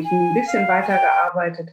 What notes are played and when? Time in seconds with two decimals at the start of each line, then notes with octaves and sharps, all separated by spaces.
0.05 G#5
0.47 F5
0.82 G#5
0.89 G5